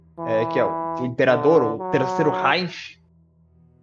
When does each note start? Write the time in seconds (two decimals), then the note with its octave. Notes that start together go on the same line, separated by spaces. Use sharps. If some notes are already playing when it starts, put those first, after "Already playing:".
0.19 E3
1.26 D3
1.79 F#3